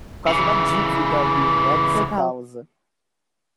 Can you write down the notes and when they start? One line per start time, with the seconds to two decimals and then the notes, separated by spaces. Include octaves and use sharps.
0.28 C#3 E3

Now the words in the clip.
quase uma dívida ali, né, que Total. se causa